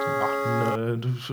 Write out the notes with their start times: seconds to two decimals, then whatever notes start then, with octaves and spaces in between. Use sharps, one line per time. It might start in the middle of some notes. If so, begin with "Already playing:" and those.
Already playing: C#4 G#4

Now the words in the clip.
tænker jeg. Ah, nø, du,